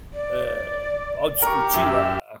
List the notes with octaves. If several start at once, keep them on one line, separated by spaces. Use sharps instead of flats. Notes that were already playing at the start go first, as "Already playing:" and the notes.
D5
G4 A#4 C#6
F#2 E5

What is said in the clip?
É, ao discutir a, a